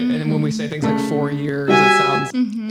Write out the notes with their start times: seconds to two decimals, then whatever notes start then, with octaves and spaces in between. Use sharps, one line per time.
0.82 C#3 A3
1.68 G3 F#4 E5 G#5